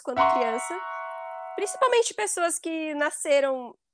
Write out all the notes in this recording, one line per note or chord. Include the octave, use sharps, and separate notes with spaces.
E5 F#5 A#5 C6 C#6